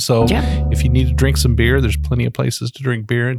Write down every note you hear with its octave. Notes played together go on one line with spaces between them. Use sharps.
D2 B3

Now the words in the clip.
So Yep. if you need to drink some beer, there's plenty of places to drink beer in